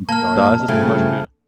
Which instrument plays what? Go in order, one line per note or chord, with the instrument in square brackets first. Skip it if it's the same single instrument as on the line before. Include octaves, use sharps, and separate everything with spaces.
[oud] A#3 [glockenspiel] A5 F6
[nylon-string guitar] G2 F3 A3 [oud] C#3